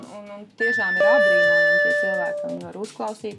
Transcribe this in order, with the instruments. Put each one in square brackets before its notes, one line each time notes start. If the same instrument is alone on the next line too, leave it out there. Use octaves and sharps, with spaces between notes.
[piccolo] A6
[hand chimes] D5